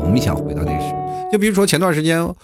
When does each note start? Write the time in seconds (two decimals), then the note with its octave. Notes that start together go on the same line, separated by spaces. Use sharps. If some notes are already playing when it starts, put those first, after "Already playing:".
Already playing: G#1 F#2 D3 E4
0.68 F#4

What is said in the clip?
我们想回到那个时候，就比如说前段时间